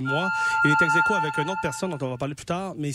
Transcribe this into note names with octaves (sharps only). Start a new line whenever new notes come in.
A5 F6